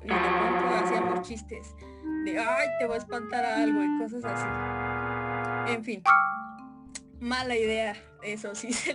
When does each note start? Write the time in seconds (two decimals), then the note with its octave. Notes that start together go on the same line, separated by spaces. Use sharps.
0.11 F3 F#3
2.04 D#4
2.46 E5
2.87 G#3
3.09 G#4
3.32 F#5
3.56 D4
4.23 A#2 B3 G#4 F5
6.06 G5 C#6 D6 E6 F6 C#7